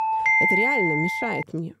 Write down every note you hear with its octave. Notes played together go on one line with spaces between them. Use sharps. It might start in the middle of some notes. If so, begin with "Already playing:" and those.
Already playing: A5
C7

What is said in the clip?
это реально мешает мне.